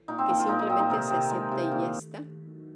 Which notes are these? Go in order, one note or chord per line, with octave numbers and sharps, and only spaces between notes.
A#2 D#4
C4
F3 A#3
F4
A#2 D#4
D#4
A#2 C4
D#4
C3 A#4
C3
G#3
C3
A#2